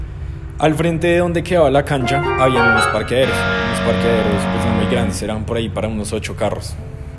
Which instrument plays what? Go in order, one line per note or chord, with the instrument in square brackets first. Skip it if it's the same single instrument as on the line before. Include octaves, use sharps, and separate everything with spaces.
[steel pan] F4 F5
G4 A#5
F#4 A#4 C#5 G5 A#5 C#6
G#4 C#5 F#5 E6
[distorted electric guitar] F#2 A#3